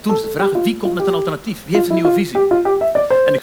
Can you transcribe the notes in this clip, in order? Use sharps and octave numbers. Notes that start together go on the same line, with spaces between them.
A4
A4
G4
F4
F4
G4
F4
E4
F4
G4
F4
G4
E5
D5
C5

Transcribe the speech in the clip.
toen is de vraag: wie komt met een alternatief? Wie heeft een nieuwe visie? En ik